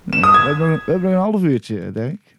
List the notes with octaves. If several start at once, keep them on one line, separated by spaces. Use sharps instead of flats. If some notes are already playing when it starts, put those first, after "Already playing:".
E7
D#6
G#6